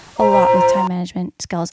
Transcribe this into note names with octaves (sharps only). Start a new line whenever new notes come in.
C5 A#5
F4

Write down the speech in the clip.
a lot with time management skills.